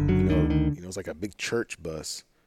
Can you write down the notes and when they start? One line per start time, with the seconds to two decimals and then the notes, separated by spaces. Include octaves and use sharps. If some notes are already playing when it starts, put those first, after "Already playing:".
Already playing: F#1 D3
0.08 F#2 F#3
0.30 D2 D3 D#3
0.50 D#3